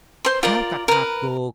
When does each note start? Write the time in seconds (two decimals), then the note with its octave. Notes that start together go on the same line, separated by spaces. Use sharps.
0.25 C5 C6
0.43 F4 A#4 D5
0.88 A#4 B4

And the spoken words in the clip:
ហៅកាត់ថាគោ